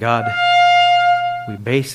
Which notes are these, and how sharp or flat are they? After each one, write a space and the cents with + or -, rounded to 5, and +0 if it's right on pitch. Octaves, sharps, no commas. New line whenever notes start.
F5 +15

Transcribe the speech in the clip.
God, we base